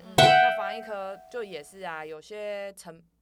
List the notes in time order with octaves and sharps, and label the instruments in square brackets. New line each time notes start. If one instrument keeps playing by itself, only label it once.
[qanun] E5 F#5 G5